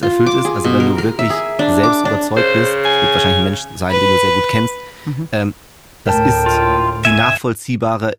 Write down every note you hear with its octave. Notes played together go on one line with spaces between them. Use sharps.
F4
D6
G#4
B2
A#4
A#4
E5
G#4
D4
D6
D4
C#3 C5
G#5
B4
D2 A2 A#4 G5 A5
F4
E5 G#5 G#6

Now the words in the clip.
erfüllt ist, also wenn du wirklich selbst überzeugt bist, es wird wahrscheinlich ein Mensch sein, den du sehr gut kennst, Mhm. ähm, das ist die nachvollziehbare,